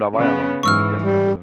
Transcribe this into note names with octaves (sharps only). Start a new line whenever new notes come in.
C#3 B3 C#4
G#2 E3 C#6 E6 F6
G3